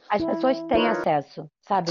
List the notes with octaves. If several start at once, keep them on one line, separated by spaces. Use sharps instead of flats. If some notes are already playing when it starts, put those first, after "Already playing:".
E4
D#4 F4 A#4 B4 C#5